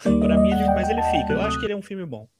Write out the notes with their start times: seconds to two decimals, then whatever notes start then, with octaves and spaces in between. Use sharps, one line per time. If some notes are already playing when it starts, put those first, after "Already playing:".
0.05 D#2 D#3 G3 A#3 D5
0.22 D#5
0.37 D#5
0.52 F#5
0.68 G5
0.83 G5
0.98 A5
1.14 G5
1.29 D2 C3 F#3 A3 F#6
1.44 D#6